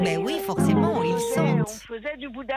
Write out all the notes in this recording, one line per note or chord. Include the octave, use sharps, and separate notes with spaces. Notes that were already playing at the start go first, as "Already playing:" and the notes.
Already playing: G4
G2 E3 G#3 C4 F4
D#4
G#4
A4
A#4
D#3 F#3 A3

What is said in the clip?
Et oui, après, forcément, ils faisait- sentent. On faisait du boudin.